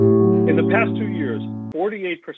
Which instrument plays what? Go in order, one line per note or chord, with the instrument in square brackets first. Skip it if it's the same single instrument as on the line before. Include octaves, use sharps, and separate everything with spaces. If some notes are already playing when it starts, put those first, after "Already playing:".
Already playing: [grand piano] A2 [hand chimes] G4
[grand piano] F#3
C#4